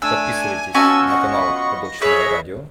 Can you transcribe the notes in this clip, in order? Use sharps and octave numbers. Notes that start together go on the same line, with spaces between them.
A3 D4 G#5 E6
B3 C#4 F4 F#4 D#5 G#5 A5 E6
F#5 C#6
B5
D#5
G#4 B4 C#5 E5